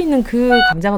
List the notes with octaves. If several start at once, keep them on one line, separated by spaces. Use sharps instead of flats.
F#5